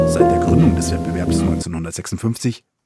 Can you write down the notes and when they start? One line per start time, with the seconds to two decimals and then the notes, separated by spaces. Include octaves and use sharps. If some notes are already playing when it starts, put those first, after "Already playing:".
Already playing: E1 E2 E3 A#3 C#5
0.20 F4
0.46 F1 E2 E3
1.26 E1 E2 E3 G3